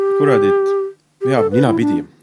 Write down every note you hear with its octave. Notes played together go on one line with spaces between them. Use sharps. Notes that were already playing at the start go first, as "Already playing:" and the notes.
Already playing: G4
G4
A4
B4
E4
D4